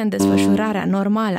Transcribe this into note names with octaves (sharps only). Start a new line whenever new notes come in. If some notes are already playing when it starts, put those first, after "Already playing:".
G2